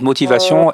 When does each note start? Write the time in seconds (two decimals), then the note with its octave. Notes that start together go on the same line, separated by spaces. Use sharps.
0.24 F#3